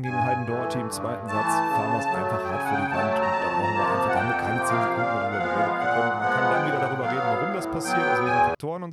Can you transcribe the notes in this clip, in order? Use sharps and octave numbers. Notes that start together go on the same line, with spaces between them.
G2 G#5
E3 A3
G2
E3 A3 A5
C#3
F#3 A3
G5
C#3 G#5
F#5
G5
F#3 A3 A5
A#5
F2 A5
A#5
C3 F3 A#3 A5
F#5
F2 G5
G5
C3 F3 A#3
F5
A#2 F5
F#5
F3 G#3 B3 F5
A#2 F#5
F3 G#3 B3 F#5
G5
A2 F#5
F#3 B3 F5
A2
F#3 B3 G5
E2 G#5